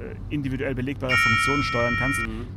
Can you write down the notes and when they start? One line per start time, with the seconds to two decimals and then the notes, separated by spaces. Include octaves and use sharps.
1.09 E6 F6 A#6 C#7 D7 F7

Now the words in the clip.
individuell belegbare Funktionen steuern kannst. Mhm.